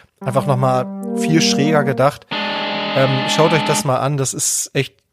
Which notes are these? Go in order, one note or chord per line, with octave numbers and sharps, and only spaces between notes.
G3
A#3
G#3 D4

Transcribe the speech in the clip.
einfach nochmal viel schräger gedacht. Ähm, schaut euch das mal an, das ist echt,